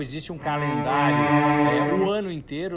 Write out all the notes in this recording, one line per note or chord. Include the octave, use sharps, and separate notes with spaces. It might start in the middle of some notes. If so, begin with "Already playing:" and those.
D3
D3
F3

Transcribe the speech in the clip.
Existe um calendário é, o ano inteiro.